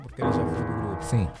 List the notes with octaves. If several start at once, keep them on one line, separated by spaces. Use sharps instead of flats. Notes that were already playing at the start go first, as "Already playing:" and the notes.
G#1 E2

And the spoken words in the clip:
porque ele já foi do grupo. Sim,